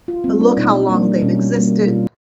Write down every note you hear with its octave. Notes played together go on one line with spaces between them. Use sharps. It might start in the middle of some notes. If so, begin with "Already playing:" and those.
F4
G3 A#3 C4
D4
B2 D#4
G3 A#3 D4
B2 C#4
G3 A#3
B2 F4